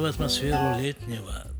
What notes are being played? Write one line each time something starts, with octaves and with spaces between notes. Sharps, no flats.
G3 B3
C3 F#5 G#5 A5
A#4 C#5 D6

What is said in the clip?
в атмосферу летнего